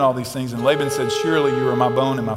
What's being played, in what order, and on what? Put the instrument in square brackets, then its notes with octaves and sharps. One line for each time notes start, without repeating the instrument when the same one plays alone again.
[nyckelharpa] G#4 A4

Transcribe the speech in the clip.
all these things. And Laban said, Surely you are my bone and my